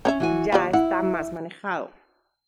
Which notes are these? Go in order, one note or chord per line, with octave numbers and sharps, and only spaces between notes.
C4 C#4 C#5 E5
E3 F#4 G#5
D#2 F4 G4 D5
E4 F#5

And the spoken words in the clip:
ya está más manejado.